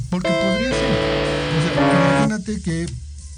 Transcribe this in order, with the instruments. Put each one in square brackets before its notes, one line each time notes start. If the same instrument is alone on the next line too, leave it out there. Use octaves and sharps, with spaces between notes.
[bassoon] E4 [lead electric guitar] C5
[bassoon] A2 [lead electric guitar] D3 B4
[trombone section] C#3 C#4 [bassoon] D4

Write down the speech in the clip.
Porque podría ser. O sea, imagínate que